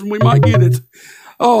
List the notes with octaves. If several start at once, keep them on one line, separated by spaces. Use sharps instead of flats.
B2
C#3
G#2
B2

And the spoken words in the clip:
and we might get it. Oh,